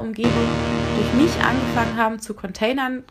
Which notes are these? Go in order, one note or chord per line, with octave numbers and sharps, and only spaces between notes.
D#2 A#2